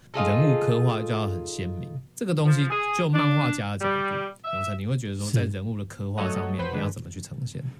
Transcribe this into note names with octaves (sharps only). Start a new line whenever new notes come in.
D#4 F4 G#4 A4
F3
G#4
D4
G3
E5
F#3 A3 A4 C#5 D#5 F#5
F2 B4 C5 F#5 B5 B6
D#3 G#3 D4 B4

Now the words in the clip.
人物刻画就要很鲜明。这个东西，就漫画家的角度，永成，你会觉得说，在人物的刻画上面，你要怎么去呈现？